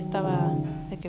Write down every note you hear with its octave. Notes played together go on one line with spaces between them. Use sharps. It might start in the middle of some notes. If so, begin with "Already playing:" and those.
Already playing: D#3 F#3
D#3 F#3
C#3 F3
D#3
C#3
D#3